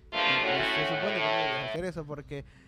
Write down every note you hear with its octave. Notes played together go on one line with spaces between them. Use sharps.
G2 F3 A3 A#3 D4 F4
A2 C#4 F#4
A2